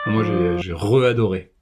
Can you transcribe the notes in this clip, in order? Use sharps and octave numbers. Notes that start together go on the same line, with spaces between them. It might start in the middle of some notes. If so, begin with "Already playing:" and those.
Already playing: D5
F3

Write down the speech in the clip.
Moi, j'ai, j'ai re-adoré.